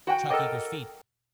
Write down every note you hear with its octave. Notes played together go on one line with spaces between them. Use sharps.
F#4 F#5 G5
A4 A#4 D5 D#5 G5